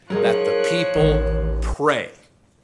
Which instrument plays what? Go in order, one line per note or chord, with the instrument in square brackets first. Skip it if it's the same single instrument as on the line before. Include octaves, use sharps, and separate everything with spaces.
[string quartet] F3 C#5 F#6 [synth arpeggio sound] F#3 [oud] D#4 G#4 A#4
[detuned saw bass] A1 [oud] D#2 [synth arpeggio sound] D#3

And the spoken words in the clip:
that the people pray.